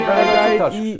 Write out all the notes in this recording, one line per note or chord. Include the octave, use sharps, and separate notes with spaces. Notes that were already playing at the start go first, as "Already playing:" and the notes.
Already playing: A3 C4 G4
F4 F5